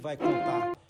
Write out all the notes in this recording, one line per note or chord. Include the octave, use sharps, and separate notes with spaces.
F4